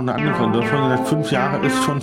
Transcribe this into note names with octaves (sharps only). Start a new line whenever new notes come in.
A3
G3
F3
G3
A3
C4
A3
G3
C4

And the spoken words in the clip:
eine andere Frage. Du hast vorhin gesagt, fünf Jahre ist schon